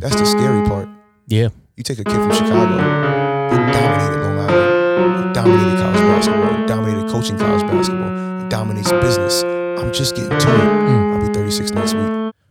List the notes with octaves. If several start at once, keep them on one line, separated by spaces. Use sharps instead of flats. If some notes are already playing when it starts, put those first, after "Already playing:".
G#3
G#3
A3
F#3
D3
C#3
B2
C#3
D3
F3
F#3
F#3
G#3
A3
G#3
A3
G#3
F#3
F3
D3
A3
G#3
A3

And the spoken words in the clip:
That's the scary part. Yeah. You take a kid from Chicago that dominated Long Island and dominated college basketball and dominated coaching college basketball and dominates business. I'm just getting to it. Mm. I'll be 36 next week.